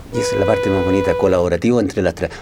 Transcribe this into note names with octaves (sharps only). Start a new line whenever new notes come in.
B4